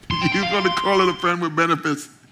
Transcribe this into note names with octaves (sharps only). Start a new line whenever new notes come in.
C6
G5
C6
F5
C6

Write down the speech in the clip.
You're going to call it a friend with benefits.